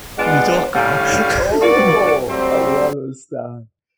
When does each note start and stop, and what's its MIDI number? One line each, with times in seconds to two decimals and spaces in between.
0.18 0.64 56
0.18 0.64 59
0.18 0.64 62
0.18 0.64 65
0.18 0.64 78
0.75 1.41 45
0.75 1.41 50
0.75 1.41 55
0.75 1.41 61
0.75 1.41 73
0.75 1.41 77
1.62 2.15 43
1.62 2.15 47
1.62 2.15 66
1.62 2.15 74
2.28 2.90 54
2.28 2.90 55
2.28 2.90 57
2.28 2.90 60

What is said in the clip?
متوقعة. أوه. الله المستعان.